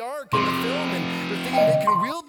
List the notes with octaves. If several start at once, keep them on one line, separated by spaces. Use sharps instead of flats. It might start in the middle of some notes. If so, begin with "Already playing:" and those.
C3 F3 G#4 C6
D#5 G5
C6